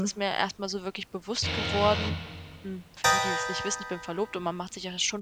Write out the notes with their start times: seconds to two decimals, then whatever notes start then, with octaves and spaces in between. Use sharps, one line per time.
1.43 F2 D#3
3.04 B4 D#5 G5 A5 A#5